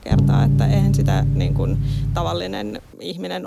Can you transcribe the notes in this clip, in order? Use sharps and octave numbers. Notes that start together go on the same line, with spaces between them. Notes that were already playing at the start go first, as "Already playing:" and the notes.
G#1 G2 C#3 G3